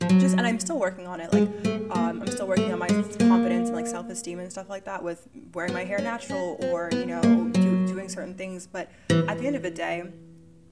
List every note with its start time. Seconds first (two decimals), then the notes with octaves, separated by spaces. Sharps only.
0.01 F3
0.09 F#3
1.32 G#3
1.65 A3
1.95 A#3
2.27 B3
2.57 A3
2.89 G#3
3.20 A#3
5.68 B3
5.98 C#4
6.30 C#4
6.61 C4
6.91 B3
7.23 A#3
7.54 F#3
9.10 E3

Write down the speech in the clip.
just, and I'm still working on it. Like, um, I'm still working on my confidence and like self esteem and stuff like that with wearing my hair natural or you know do, doing certain things. But at the end of the day,